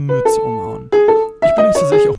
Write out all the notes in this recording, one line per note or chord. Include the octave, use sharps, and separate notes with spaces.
B4
A4
G#4
A4
E5
D#5
C#5
G#4